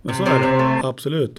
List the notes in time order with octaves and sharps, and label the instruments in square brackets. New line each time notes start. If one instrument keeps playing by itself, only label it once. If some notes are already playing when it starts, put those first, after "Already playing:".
[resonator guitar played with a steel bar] C3
C3 C5
C3
A3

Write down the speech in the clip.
Men så är det, absolut.